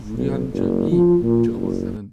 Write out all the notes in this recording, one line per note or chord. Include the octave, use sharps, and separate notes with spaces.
B1
F#1
F3
A#2
F#1